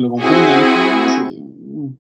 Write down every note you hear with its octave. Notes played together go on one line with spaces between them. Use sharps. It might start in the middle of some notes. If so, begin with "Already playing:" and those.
C4 E4 F#4 G#4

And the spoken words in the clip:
lo confundan. Es como, no sé.